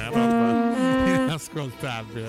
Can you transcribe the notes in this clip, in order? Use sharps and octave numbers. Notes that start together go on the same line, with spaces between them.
A#3
C4